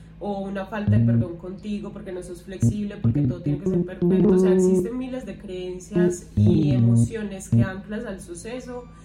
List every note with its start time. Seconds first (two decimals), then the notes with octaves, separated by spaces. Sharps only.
0.87 G#2
0.96 A#2
2.62 A#2
3.04 A#2
3.15 D3
3.25 B2
3.46 D3
3.66 F#3
3.74 F3
4.02 F3
4.11 F#3
4.20 F3
4.24 G#3
4.29 F#3
5.95 F3
6.37 G#2
6.46 F3
6.54 D#3
6.63 D3
6.71 B2
6.79 A#2
7.52 A#2